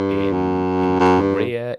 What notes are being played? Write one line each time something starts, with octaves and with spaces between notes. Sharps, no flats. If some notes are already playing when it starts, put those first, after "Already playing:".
Already playing: G2
F#2
F#2
G2